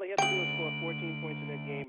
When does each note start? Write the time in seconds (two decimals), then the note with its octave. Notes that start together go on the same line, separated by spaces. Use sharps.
0.18 D2 C#3 G5 D7 F#7